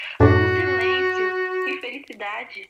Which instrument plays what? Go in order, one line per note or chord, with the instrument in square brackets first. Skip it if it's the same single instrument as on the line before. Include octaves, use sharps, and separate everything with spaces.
[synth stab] F#2 A2 D4 [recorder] F#4